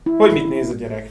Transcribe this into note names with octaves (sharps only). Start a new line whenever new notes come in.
E4